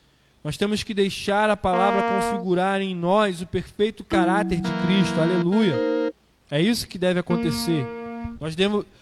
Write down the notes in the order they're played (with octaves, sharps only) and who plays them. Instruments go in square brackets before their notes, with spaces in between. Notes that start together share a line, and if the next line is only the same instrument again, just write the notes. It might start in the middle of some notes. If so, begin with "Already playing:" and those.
[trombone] A#3
[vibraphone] F#3 [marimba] E4
[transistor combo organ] E3 A#3
A#3
[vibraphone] D#4 A#4 C5
[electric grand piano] A#3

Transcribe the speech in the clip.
Nós temos que deixar a palavra configurar em nós o perfeito caráter de Cristo. Aleluia. É isso que deve acontecer. Nós, devemos,